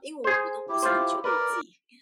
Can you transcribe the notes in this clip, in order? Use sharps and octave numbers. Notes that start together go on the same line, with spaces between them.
G#4 C5
E4 G4
F4 C5
A#4 B4 D5